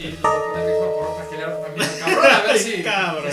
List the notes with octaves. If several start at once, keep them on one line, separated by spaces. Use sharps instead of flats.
A4 D5 D#5 A#5